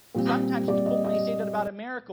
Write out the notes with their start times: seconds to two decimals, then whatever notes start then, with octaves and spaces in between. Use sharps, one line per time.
0.15 A#2 G3 C4
0.68 A#2 G3 C4 D5
0.86 D#5
1.04 D#5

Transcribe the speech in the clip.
Sometimes people may say that about America.